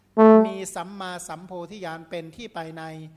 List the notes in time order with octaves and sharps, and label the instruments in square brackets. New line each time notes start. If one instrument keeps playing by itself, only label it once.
[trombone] A3